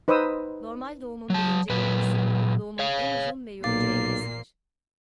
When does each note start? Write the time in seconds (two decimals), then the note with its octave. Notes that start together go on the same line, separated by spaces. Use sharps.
0.08 D#4 B4 C5 D#5 D#6 E6
1.30 F#3 A5
1.70 A#2 F#3 B4
2.79 C#5 F5
3.64 B1 A#2 A#3 F5 D6 A6 C7